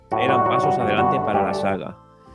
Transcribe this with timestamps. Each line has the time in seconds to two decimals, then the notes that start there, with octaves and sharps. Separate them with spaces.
0.12 A2 F#4
0.28 G3 F#4
0.46 F#3 F#4
0.63 G2 F#4
0.81 G1 F#4
0.98 G2 F#4
1.17 A3
1.34 G2 G4
1.51 D3 A4